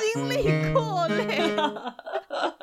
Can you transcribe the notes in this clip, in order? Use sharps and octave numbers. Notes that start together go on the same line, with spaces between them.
C#3
D#3
G#3
G#3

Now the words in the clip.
经历过嘞，